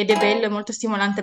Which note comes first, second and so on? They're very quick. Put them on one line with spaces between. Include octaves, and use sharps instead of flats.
G#4 E4 C4